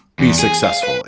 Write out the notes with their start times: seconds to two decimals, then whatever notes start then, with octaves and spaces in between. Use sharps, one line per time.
0.19 E2
0.39 G#4
0.65 F5
0.83 B4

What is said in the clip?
be successful.